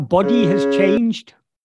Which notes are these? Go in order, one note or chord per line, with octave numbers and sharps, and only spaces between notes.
C#3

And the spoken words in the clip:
body has changed.